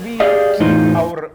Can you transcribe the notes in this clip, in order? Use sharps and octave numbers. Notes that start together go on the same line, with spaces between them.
G4 G#4 D5 D#5 F5
E2 A2 D#4 F4 C5